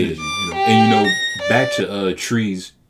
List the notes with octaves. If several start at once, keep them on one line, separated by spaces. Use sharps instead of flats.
D6
G4
A#6
D5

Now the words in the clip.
energy. You know. and you know, back to uh trees,